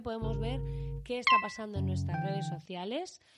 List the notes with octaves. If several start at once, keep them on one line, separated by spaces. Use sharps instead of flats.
G#1 C#3 A#4
C6 B6 E7
F#2 C#3
D3 E3 G5